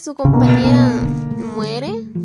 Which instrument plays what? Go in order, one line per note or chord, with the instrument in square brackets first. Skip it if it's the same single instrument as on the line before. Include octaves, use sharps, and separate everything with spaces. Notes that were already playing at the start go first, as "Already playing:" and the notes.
[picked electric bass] C#3
[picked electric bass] B2 [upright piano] A#3
[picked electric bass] B2 [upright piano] A#4